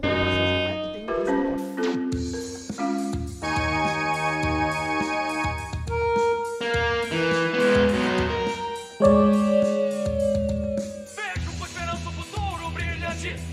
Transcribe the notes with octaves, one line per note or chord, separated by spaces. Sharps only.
F#2 D#4
F4 G4 A#4 B4 E5
G3 C#4 C5 A5
C4 F4 A4
A#4
G#3 C#4 F4 F5
D#2 D#4 G#5 C#6 C#7 D#7
A#4
A#3
E3
G#3 B3
B2 F#3
A#4
G#3 C#5 D5